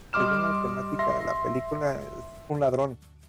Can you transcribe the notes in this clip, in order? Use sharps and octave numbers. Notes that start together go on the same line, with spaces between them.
G3 D#5 C6 D6 F6 E7
E5 C6 A#6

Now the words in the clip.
según la temática de la película, es un ladrón,